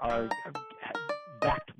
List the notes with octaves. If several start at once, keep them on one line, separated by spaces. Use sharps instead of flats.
G3
A#5
A4
A#4
D5
D#5